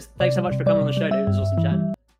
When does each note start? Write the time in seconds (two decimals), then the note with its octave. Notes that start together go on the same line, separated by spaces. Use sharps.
0.20 C3 D5
0.36 G3
0.51 C3
0.66 G3 D5
0.81 C3
0.97 G3
1.11 G3 E5
1.27 G2
1.42 G2
1.58 E3
1.72 G3